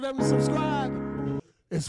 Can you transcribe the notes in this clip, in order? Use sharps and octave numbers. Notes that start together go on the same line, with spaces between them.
C#2 C#3 G#3 B3 D#4
F1
C#3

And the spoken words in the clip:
them to subscribe? It's